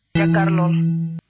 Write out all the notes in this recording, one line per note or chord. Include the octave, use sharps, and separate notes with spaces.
E3